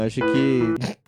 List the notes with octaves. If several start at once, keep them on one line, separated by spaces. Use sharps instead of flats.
A2 B4
E3